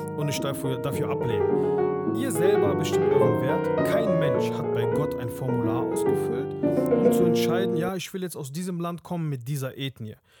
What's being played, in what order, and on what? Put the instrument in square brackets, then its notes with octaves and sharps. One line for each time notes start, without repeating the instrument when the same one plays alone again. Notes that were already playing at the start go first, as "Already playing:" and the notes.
Already playing: [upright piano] G#2 D#3 F#3 A#4
D#5
F2 C#3 E3
A#4
G2 D#3 F#3 A4
A4
A#4
G#4
G4
F#2 D3 F#3 G#4
G#4
F#4
A2 E3
G#4
G4
F#4
G2 D3 F3
G4
G#4
A4
F#2 D#3 F#3 C5
A#4
B4
F#2 D3 F3 D#5
D5
C#5
B4
A#2 F3 A4
G#4
A4
A#4
E2 C#3 F3 B4
E2 B2 F#3 A#4
E4
A4
G#4
G2 D3 F3 G4
F#2 D3 F3 D4
C4
A#3
A#3
A#2 F3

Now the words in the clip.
und nicht dafür, dafür ablehnen. Ihr selber bestimmt euren Wert. Kein Mensch hat bei Gott ein Formular ausgefüllt, um zu entscheiden, ja, ich will jetzt aus diesem Land kommen mit dieser Ethnie.